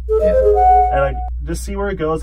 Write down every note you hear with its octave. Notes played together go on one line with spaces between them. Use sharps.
A4
D#5
C5
G#4
F#5